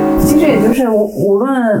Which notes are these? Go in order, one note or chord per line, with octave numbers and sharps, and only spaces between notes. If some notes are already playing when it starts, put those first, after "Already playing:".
Already playing: D#3 G#3 C#4 F#4
D#3 G#3 C#4